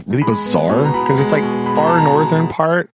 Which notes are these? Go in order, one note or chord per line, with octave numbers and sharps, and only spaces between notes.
G#3 B5
B3
B2
A#5
B2 B5
G#3
B2
G#3 B5
A#5
G#3 A5
A#5
B2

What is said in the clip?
really bizarre because it's like far northern part,